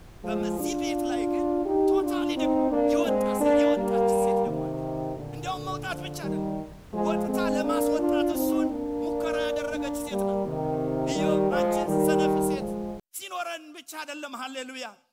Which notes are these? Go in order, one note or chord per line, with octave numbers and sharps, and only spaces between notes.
F3 G#3
D4 F4
D#4 G4
D4 F4
C4 D#4
A#3 D4
G#3 C4
A#3 D4
G3 A#3
C3 D#3
A#2 D3
A#2 D3
D3 F3
D#3 G3
F3 G#3
G#3 C4
A#3 D4
D4 F4
C4 D#4
A#3 D4
A#3 D4
G3 A#3
C3 D#3
D#3 G3
F3 G#3
D#3 G3
F3 G#3